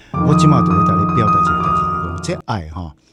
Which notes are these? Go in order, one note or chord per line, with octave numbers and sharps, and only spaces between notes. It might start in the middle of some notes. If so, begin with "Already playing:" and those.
F2 D6
D#3
D#6
D6
D#6
D#6
D#6
F6
D6
D#6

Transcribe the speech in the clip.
我即马就咧带你表达一个代志，就是讲这爱哈